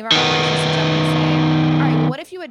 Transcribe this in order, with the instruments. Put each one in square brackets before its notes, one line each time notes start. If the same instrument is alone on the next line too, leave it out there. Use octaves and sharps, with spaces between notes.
[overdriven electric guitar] D#3 B3